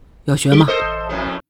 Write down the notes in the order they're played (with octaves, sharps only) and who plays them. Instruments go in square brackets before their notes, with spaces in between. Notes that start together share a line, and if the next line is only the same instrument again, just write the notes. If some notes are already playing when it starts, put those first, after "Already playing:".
[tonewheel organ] G3 G#4 A4
[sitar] A4 C5 D#5 [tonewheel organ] A#4
[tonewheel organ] A1
[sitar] F2 A2 A3